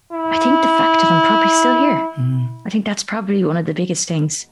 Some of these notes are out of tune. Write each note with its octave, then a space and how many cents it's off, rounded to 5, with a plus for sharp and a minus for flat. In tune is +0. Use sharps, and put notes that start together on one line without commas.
E4 -20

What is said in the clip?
I think the fact that I'm probably still here. Mm. I think that's probably one of the biggest things.